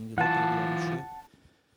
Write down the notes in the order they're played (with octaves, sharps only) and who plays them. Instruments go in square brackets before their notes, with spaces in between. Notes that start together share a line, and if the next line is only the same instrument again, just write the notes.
[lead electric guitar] E3 F4 [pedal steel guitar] F#5 A5